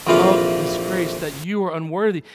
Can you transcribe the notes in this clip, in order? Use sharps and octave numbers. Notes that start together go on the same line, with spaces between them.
A#1 F2 C3 E3 F4 F5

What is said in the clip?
of this grace that you are unworthy.